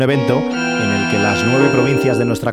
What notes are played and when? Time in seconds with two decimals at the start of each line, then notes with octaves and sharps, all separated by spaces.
0.11 B3 C#4 A#4
0.53 E3 F4 G5 F6 E7
1.57 C#4 D#4 G4 A#4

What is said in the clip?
evento en el que las nueve provincias de nuestra